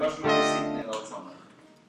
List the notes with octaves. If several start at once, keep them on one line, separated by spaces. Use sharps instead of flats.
D3 A3 F4 G4 A4 D#5